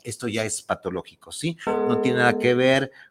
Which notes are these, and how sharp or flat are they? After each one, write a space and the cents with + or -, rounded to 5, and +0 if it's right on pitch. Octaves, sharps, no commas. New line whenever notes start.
G#3 +15 B3 +0 A4 +45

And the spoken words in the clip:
Esto ya es patológico, ¿sí? No tiene nada que ver